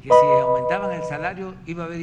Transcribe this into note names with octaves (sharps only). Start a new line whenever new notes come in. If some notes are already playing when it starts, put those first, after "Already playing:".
B4 D#5 B5